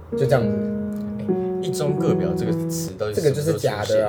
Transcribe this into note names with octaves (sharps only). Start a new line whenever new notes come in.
A#3
G#3
F#3
F#3
E3
F#3
E3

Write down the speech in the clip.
就这样子，一中各表这个词到底这个就是假的！